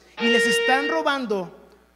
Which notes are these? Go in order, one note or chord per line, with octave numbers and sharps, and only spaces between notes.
A#4 A#5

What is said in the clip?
y les están robando